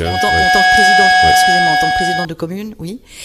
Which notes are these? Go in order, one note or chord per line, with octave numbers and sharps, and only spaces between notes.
F#5 G#6